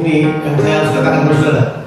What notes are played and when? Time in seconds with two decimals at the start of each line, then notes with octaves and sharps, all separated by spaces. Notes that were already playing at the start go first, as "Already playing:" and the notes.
0.23 D#3
0.58 G#3
0.95 C4
1.29 D#3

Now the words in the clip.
ini yang saya harus katakan kepada saudara,